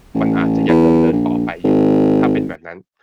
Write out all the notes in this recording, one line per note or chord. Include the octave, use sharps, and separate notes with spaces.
A1
E2
A#1
G#1